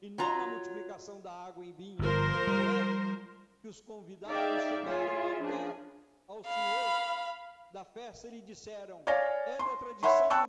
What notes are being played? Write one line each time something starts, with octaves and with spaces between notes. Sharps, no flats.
F#3 F4 A#5
G1 F3 A#4 C5
G3
D#4 G#4 D5 E5 F5 G5
F4 G#4 C#5 E5 G#5
C#3 F3 D4 G#4
F5 B5
C#5 D5 F5 G#5 A#6
C6
C#5 E5 F#5 B5 C6
G5 A5 C#6 E6 F#6